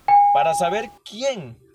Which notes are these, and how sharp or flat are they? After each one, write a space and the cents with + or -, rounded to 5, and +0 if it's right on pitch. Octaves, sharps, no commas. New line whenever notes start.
G#5 -35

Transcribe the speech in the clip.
para saber quién